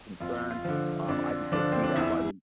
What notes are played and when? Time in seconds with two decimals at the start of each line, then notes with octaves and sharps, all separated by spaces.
0.20 F2 F4
0.51 F4
0.65 D3 F3
1.08 F2 D4
1.52 D3 F3 D4
1.72 C4
1.84 D4
1.96 E2 E4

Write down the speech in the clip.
concerned. Um, I could just see that by the,